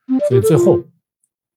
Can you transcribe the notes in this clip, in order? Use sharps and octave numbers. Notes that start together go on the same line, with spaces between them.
C4
D5
G4
A4
F4